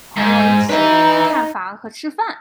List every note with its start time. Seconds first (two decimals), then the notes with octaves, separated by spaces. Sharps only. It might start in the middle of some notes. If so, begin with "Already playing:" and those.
0.17 G#2
0.70 D#4 B4 E5